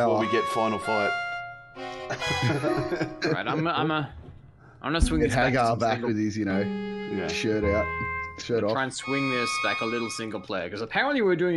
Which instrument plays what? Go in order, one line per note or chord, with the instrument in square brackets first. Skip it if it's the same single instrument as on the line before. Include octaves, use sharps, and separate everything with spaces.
[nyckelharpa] C#5
F5
[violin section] C4 F#4 D#5
B4 G#5 C6 G#6 B6
[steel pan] D#4 F4 F#4 D#5
[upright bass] B3
[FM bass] G3 [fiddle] G#4
[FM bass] E2 [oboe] C5
[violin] C#6 D#6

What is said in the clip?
before we get Final Fight. Right. I'm. A, I'm a. I'm gonna swing this back, Haggar some back with his, you know, Yeah, shirt out, shirt try and swing this back a little single player because apparently we are doing